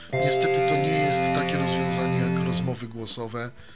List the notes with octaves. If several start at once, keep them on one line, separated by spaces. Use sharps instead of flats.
F2 C3 F5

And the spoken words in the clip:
niestety to nie jest takie rozwiązanie jak rozmowy głosowe